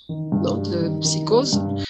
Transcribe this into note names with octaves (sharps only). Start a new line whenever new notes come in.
D#3
G2
G3
D#3
D#3
G3
G2